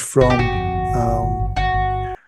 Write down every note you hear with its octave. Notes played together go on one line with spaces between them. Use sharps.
G1 F#4
G4
G1 F#4
F2
G1
G1
G1
G1
G1
G1 F#4
G1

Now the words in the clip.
from um,